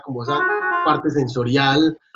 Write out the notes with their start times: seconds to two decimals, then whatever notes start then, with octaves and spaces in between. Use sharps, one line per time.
0.27 F4
0.38 F#4
0.48 G#4
0.60 F#4
0.71 F4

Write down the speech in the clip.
como esa parte sensorial,